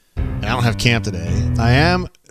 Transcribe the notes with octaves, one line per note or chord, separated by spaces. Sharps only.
E1 C#2 G2 C3
G2
E1 B1 E2 B2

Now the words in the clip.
I don't have camp today, I am